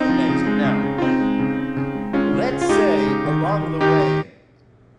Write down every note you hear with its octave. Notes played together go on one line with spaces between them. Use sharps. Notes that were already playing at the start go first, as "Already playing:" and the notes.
Already playing: C4 D#4
F3
C#3
G#3
C#3
C#3
F4
C#3 C4 D#4
G#3
C#3
C#3
C#3
G#3
G#3 C#4 F4
C#3
C#3
F4
G#3 D#4 G4
G#3
C#3
D#3
D#3
D#3
D#3 D#4 G4
D#3